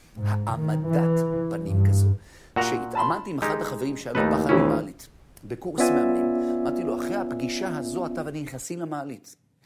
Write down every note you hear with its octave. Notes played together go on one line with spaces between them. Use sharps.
G#2
D#3
E3
G2
A#2 F#4 F#5 A#5
A5 B5 C6
G#3 D#4 G4
D#2 A2 D#4 A4 B4
D2 D#3 E3 C#4 E4
B3 C#4 F4 D5 E5 G#5